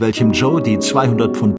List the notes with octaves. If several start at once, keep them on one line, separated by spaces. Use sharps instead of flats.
B2 G3 D#4
C#4
G#3
B2 G3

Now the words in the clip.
welchem Joe die 200 Pfund